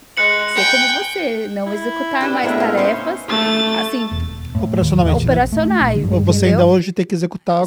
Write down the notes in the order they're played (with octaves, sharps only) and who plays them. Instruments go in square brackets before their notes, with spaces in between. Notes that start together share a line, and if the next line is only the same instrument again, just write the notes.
[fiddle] G#3 [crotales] F#6 C#7 F#7
[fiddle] G5 G#5
[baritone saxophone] E4
[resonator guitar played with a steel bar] D4 G4 B4 [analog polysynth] E6
[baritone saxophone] A2 [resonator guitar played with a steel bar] G#3 A#3 E4 [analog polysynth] B3 E5
[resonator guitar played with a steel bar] F4
[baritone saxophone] C#4 [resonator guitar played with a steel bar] D#4 C5
[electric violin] A3 A6
[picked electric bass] E1
A2
D#2
E2
A#1
A3
A#1
G2